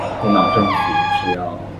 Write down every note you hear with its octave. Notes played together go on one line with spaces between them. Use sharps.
D6
G#5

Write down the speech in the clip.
工党政府是要